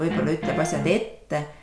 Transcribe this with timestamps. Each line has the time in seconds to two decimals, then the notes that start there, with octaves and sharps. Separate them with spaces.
0.10 A2 F3 G#3 F#4
0.43 A2 F3 G#3 F4
0.75 C#3 G#3